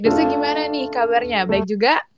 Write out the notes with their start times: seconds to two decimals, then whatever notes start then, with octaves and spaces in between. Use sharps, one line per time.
0.05 A3 D4 F4 A4
1.49 A3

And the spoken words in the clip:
Darsa gimana nih kabarnya? Baik juga?